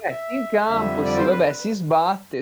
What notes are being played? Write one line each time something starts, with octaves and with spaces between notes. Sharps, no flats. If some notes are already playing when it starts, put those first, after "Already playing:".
E5
F2 D3 G3 E5
D5
C5
B4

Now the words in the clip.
metti in campo sì vabbè si sbatte.